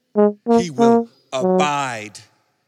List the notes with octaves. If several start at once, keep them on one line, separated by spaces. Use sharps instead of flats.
G#3
A#3
A#3
F#3